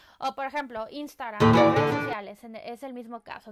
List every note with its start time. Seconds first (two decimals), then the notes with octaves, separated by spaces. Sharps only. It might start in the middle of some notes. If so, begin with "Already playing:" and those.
1.40 D#2 A2 A3
1.53 E3 F#4 D5
1.76 D3
1.92 D4